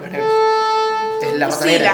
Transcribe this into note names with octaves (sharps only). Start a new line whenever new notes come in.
A4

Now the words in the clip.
los negros. Es la raza sí, negra.